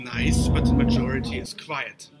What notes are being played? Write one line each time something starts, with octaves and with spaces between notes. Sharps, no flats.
F1 B1 E2 C#3 A#3 B3